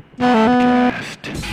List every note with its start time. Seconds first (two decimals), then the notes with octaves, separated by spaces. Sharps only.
0.21 B3
0.34 A3
0.47 B3